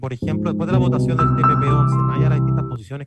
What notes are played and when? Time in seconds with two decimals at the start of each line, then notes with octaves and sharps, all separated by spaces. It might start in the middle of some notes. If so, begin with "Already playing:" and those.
0.22 G#2 F3
0.70 C2 B2
1.19 C2 B2 E6
1.44 E6
1.67 C2 C3 E3 D6
1.92 C6
2.16 C2 C3 E3